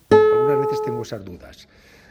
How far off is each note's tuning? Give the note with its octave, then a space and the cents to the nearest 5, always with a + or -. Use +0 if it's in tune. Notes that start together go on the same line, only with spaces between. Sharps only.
A4 -40